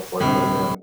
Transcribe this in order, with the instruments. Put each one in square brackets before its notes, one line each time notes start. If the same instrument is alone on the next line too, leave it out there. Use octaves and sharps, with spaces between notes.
[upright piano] E1 D2 C3 G3 C4 [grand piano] A2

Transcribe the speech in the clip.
fajta ilyen,